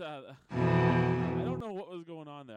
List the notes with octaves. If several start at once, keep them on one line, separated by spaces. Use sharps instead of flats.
F2 B2 E3